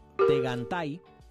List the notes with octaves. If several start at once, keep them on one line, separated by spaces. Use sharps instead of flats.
G4 A#4